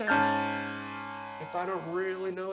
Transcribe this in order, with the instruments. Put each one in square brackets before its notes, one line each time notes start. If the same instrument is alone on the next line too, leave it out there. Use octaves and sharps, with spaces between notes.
[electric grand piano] G#2 C#4 A5 F6 G6 A6